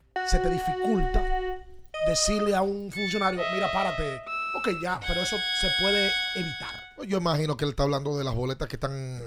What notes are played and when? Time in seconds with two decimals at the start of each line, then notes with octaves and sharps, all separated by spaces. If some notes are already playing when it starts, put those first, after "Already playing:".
0.16 F#4
1.94 D#5
2.94 A6 C#7
3.38 D#5 E5
4.28 E6
5.02 F#5 G#6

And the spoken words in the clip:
se te dificulta decirle a un funcionario, mira, párate, porque ya, pero eso se puede evitar. Pues Yo imagino que él está hablando de las boletas que están.